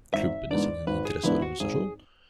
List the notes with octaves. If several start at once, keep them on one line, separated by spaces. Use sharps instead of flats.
G#1 E5
G#2 E3 B3 D4 D5
G#1 B4
G#4
G#2 E3 B3 D4 E4
F#4
G#1 G#4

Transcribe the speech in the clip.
klubbene sin interesseorganisasjon.